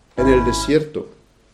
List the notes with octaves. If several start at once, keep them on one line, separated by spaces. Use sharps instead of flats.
G#1 C#4 E4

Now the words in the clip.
en el desierto.